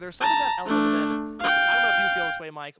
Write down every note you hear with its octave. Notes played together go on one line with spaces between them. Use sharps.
A5 A#5
A3 D4
F5 G5